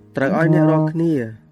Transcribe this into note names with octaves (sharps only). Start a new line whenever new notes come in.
C#4
F#3
A#3
D#3